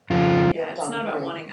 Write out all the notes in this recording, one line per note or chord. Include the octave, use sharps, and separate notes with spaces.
F2 C#3 F3 F4